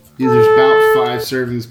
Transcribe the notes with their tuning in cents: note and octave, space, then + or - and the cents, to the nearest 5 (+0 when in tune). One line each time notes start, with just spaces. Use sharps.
A4 -15